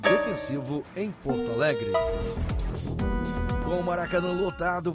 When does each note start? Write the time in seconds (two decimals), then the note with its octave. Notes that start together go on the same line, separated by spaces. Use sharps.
0.03 D4 D#4 C#5 D5
1.29 B3 A#4
1.94 E5 B5 D#6
2.99 E3 G3 A#3 B3
4.03 C#4 F6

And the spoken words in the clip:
defensivo em Porto Alegre. Com o Maracanã lotado,